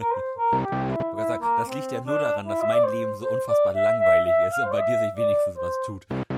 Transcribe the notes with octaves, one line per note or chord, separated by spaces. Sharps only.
A#4
C5
A#4
G4
E4
E4
A#3
C4
D4
E4
E5
D5
C5
C5
D5
E5
E5
E5
F5
C5
D5
E5
D5
C5